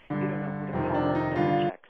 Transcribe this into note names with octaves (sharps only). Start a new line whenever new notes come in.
G2 D3
F2 C3 D#3 C4
D4
D#4
G2 D3 F4